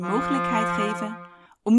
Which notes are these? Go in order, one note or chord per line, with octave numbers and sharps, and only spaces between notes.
F3